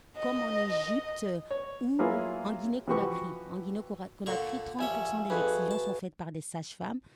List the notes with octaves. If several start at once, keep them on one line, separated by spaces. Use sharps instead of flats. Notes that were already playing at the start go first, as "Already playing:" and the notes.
D#5
C#5
F#3 A#3 E4 F4 G#4
E3 F3 F#4 G4 C#6
A#2 D3 C#6
A#1 G3 C#5 E5 G#5
F2 F#4 G#4 B4
A5